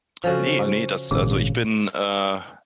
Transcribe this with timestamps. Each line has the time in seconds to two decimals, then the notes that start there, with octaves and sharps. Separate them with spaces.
0.24 C#3 F3 C#4 F#4 A4 F5
1.11 G#1 A#2 C#3